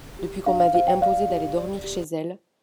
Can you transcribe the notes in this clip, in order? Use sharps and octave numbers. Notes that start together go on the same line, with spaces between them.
G4
D4 F5
F5
C5 F5
G5
D5 F5
G4
D5
G4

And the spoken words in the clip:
depuis qu'on m'avait imposé d'aller dormir chez elle,